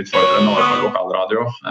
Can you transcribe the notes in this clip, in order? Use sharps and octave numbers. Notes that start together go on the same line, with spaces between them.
D2 F#4 C#5
B3 C6 C#6 D#6